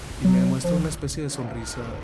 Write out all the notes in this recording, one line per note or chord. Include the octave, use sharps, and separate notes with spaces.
F#3
F3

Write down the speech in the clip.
y me muestra una especie de sonrisa